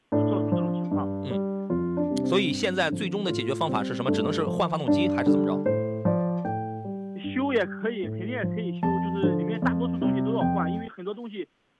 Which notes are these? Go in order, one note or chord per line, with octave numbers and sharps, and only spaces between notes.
A2 D4
F3
G2
G3
F2 F4
D4
C3 G3
C4
G2
D3 F3
A2 F4
G3 C4
G2 A3
F3
G2 D4
D3 G3
A2 C5
F3 D5
A2 G5
G3
G2
G3
A2
F3
F2 A5
D3 F3
F2
C3 G3
F2 G5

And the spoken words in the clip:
就造成这种情况。嗯所以现在最终的解决方法是什么？只能是换发动机，还是怎么着？修也可以，肯定也可以修，就是里面大多数东西都要换，因为很多东西，